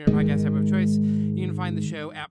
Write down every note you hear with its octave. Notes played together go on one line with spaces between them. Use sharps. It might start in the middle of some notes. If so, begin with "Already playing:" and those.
G#2 D#3 G#3